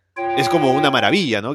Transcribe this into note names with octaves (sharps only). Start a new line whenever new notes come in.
F4 C#5 G5